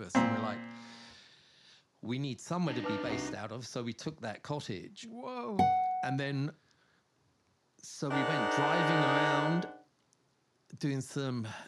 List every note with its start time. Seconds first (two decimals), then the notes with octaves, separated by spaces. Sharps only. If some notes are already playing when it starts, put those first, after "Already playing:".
0.15 A#2 C4
2.68 D4 D#4
2.84 B4 A5 D6 F6
3.09 C2 F#4 C7
5.59 F#5
8.11 D4 D#4 G#4 A#4 C5 F#5